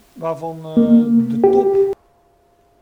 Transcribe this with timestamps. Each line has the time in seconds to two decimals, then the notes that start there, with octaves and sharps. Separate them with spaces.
0.77 A#3
1.44 G4